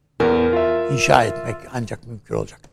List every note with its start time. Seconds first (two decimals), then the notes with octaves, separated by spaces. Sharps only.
0.20 E2 A#4
0.53 F4 E5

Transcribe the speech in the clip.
inşa etmek ancak mümkün olacak.